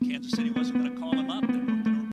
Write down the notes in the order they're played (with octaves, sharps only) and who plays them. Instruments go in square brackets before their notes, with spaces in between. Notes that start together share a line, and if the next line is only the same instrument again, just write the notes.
[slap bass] B3
A3
A#3
B3
B3
C4
A#3
B3
A3
A3